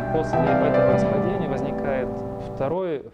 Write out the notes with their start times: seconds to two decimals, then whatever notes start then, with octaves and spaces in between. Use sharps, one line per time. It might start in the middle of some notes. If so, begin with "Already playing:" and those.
Already playing: B1 B2 G3 D4 E5 G5
0.33 C2 C3 E3 B3 E5 G5
0.46 D5 F5
0.60 C5 E5
0.74 B4 D5
0.87 A1 A2 G3